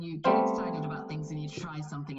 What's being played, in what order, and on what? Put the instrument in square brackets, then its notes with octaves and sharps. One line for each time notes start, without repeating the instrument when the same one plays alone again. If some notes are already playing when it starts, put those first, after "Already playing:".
[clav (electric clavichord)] G3 A3 B3 C4 C5 F5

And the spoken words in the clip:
you get excited about things and you try something